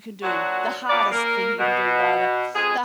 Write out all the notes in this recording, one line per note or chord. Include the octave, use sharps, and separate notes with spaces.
A#2 F#3 D4 F#4 F#5
B3 C#4 F4 D5
A#3 A#4
B2
F2 G#3 G#4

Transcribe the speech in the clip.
can do. The hardest thing you can do, rather. The